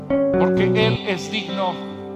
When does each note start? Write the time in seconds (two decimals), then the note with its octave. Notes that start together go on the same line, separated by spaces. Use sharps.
0.10 C#4
0.34 F#3
0.57 B2
0.81 B2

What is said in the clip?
porque Él es digno